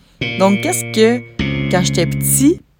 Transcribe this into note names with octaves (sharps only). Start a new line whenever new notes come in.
A#2
C#2 C3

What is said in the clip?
Donc, qu'est-ce que, quand j'étais petit,